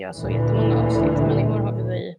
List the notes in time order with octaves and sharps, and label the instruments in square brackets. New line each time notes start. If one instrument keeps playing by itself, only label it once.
[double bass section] D2 A#2 D3 E3